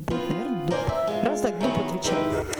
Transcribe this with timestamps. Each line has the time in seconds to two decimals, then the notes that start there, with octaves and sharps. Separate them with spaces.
0.10 B3 C4 F4
0.71 A#4 C5 D5 G5 G#5
0.89 E5
1.07 G#3 F4
1.61 D#3 E3 F#3 B3
2.04 D#3 G#3 D#4 E4 G4 B4